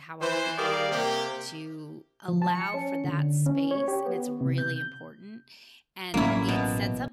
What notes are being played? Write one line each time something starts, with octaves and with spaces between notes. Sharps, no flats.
E3 C5
G3 G4 G#4 A#4 D5 F5
C3 A#3 G4
F3
A5
C#7
C#4
D3
C#4
C#5
G4
B3
C3
G6
A1 F#3 A#3 C#4 E4
B2